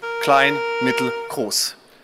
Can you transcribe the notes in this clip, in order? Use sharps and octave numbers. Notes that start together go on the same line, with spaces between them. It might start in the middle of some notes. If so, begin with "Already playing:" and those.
A#4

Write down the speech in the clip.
klein, mittel, groß.